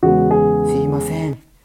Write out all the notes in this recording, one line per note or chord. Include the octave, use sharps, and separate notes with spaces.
E2 C#3 G#3 B3 F#4
G#4